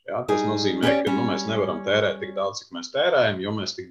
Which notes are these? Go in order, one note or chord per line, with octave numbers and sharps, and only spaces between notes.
G3 D#4 G#4
C#4 G4 G#4 B4 C#5 D5
G3 C#4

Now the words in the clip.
Ja? Tas nozīmē, ka nu, mēs nevaram tērēt tik daudz, cik mēs tērējam, jo mēs tik